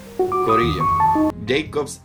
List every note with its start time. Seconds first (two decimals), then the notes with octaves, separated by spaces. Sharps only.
0.19 F#4
0.32 D6
0.49 D#6
0.63 D#2
0.81 C#6
1.00 A5
1.15 D#4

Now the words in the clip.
Corillo, Jacobs